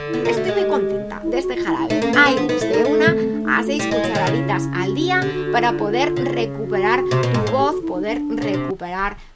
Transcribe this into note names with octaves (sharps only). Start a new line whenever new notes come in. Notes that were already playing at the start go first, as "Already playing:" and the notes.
Already playing: D3
B3 E4
A#3 F4
A3 F#4
G#3 G4
E4
F4
F#4
F4
E4
E4
A3 D#4
A#3 C#4
B3 D4
C4 C#4
B3 D4
B3 D#4
A3 E4
A#3 D#4
A3 D4
C#4
C4
C4
D4
D#4
E4
F#4
F4
G3 E4
G#3
F#3
D#3
C#3 E4
F4
E4
F4
F#4
F#4
F#4
D3 G4
F#4
F#4
F4
F4
E4
F4
C#3
F#4
C3
B2
G#2
A2
G4
F#4
E4
D#4
D4
C#3
C3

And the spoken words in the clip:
Estoy muy contenta de este jarabe Irux de una a seis cucharaditas al día para poder recuperar tu voz, poder recuperar